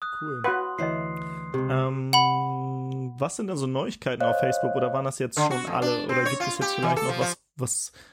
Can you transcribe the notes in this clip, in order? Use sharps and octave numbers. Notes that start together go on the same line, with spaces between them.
D#6 F#6
F#4 B4 F5 F#5 C6
D2 E3 E4 C#5 D#5 C7
C#2 C3 G4
F#5 B5
C5 C#5 D#5 F5 F#6
D3
F#4
F2
D4
C4
C#5
F4
G4
E3
A4
F3
F3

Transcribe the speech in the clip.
cool. Ähm, was sind denn so Neuigkeiten auf Facebook oder waren das jetzt schon alle oder gibt es jetzt vielleicht noch was, was